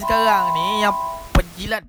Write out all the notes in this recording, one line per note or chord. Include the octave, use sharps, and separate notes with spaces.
E5 G5 B5 C6